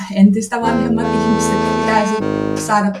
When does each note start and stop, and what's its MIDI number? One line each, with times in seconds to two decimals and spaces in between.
0.63 1.98 40
0.63 0.87 60
0.99 2.16 57
2.20 2.58 32
2.20 2.75 51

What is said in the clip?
entistä vanhemmat ihmiset pitäisi saada